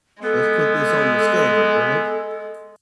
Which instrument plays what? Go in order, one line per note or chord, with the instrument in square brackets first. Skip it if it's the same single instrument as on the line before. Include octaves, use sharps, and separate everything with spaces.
[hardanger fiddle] G#3 [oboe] B3 [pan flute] A4